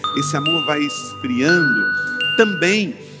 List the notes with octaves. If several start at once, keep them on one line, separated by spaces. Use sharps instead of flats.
D#6
F7
F#6
F7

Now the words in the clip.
esse amor vai esfriando. Também